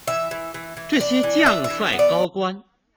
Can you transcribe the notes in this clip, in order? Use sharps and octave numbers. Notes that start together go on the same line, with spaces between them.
E3 E5
E3
E3
E3
D4
E3
D4 E5
E5
E3
B3
D5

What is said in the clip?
这些将帅高官